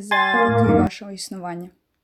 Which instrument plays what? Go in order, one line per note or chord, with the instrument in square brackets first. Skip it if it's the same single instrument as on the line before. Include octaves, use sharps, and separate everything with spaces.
[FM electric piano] G#5 C6 A6
[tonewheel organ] A#3
[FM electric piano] A2
F#2 D#3